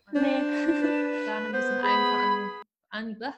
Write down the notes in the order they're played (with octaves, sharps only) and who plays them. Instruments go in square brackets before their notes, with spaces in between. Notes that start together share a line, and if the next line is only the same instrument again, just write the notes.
[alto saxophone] D4 [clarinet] C5
[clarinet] B4
[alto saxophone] B3 [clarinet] C5
[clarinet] G#4 [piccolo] B5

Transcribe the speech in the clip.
Und nee. da ein bisschen Eigenverantwortung, an,